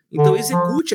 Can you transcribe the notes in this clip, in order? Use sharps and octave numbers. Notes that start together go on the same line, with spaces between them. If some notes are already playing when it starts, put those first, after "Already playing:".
D3
F3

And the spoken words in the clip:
então execute